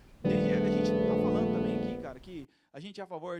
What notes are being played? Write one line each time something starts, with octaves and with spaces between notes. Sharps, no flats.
A#1 D#3 G3 A3 B3 D4